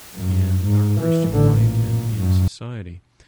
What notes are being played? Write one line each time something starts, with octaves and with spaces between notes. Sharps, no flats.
F#2
G#2
E3
A1 D3
A#2
F#2